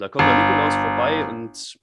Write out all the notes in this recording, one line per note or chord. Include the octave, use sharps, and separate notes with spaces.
G1